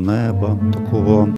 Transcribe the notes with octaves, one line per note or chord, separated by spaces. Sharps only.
G2 A#3
G#2 A3
F2 C#3 A3